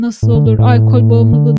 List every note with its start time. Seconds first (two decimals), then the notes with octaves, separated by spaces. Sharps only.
0.23 A2
0.35 D3
0.46 A2
0.59 A2
1.33 D3